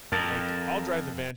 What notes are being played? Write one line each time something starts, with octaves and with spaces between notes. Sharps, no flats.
F2 A#4 A5 A6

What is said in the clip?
like I'll drive the van.